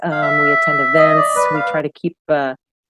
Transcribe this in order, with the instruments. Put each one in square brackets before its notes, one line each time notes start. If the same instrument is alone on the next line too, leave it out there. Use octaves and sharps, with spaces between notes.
[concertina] F5
E5
D#5
D5
B4
F5